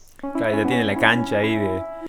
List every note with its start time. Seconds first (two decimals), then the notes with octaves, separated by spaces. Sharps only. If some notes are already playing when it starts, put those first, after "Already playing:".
0.23 C#4
0.35 E4
0.53 C#4
0.65 B3
0.72 C#4
0.90 C#4
0.96 E4
1.04 C#4
1.44 E4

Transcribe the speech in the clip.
Claro, ya tiene la cancha ahí de,